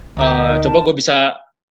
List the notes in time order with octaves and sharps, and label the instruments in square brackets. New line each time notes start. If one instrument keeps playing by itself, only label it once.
[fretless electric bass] D2 [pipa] G#3 A#3 G4
[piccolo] D#5
[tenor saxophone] D#3
[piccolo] A5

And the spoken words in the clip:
"Eh, coba gue bisa